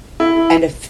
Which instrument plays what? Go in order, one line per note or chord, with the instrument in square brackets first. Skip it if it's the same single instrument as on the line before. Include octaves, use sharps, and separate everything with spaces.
[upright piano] E4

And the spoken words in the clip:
and a